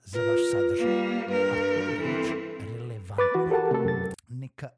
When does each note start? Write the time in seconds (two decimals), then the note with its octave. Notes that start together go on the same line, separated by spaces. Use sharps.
0.14 F4 A#4 B4
0.78 G3 A#3
1.29 G2 A#4 B4
1.99 E3 C4 A4
3.18 B4 D6 A6
3.35 E3 F#4
3.50 G4 A4 A#4 F#5 A5
3.71 C3 A3 A4
3.85 F#2 A6